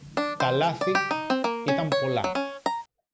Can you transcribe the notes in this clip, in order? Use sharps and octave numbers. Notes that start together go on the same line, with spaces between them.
D4
C5
D5
G4
D#4
C4
A#3
C#4
C#5
F#3
C#4
A#5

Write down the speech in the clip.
τα λάθη ήταν πολλά.